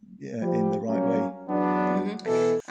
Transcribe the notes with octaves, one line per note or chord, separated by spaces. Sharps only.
F3 G3 G4
F#3 G3 A#3 C#4
E2 F#3 B3 D4
B2 E3 A4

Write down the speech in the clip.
in the right way Mm-hmm.